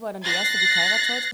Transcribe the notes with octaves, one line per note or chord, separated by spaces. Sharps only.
F#6 A6 A#6 C7